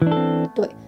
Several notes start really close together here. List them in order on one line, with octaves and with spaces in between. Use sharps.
E3 D4 A4 C4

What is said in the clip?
对，